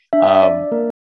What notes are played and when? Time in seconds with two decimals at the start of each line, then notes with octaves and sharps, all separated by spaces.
0.13 D4 E5
0.43 D4 D5
0.72 A#3 A#4